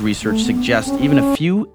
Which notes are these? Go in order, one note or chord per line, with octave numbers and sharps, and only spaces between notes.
A3
B3
C4
C#4
C4
C#4